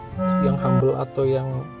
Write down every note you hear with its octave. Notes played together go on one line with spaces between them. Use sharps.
F#3
F#3